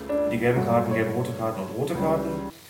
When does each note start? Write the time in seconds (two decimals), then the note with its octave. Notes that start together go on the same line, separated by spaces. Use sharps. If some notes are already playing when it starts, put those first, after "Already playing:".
Already playing: C#2 C#3 A3
0.09 D4
0.56 G2 F#3 A3 F#4
0.91 C#5
1.95 C#2 C#3 G3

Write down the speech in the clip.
die gelben Karten, gelbe rote Karten und rote Karten.